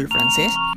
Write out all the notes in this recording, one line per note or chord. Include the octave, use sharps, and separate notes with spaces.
A#5 C#6 F6 F7
A#5 C#6 F6